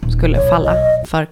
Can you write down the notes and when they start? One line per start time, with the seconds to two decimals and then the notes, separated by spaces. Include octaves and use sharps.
0.03 D#1
0.36 B1 C#5
0.64 D#5